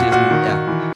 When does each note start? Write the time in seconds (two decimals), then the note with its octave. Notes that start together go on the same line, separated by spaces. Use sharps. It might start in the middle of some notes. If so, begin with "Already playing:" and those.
Already playing: A#2 F#4
0.12 A#2 F#4
0.31 D#3
0.49 D#3
0.67 E3